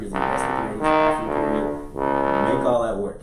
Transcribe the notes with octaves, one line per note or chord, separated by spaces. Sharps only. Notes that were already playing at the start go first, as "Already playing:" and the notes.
C2
D#3
D2
C#2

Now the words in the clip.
Here's the investment period. Here's the offering period. Make all that work.